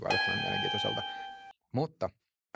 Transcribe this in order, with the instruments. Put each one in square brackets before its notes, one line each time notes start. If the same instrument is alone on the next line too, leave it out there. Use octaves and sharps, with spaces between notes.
[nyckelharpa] G5 [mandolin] G#5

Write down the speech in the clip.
kuin älyttömän mielenkiintoiselta. Mutta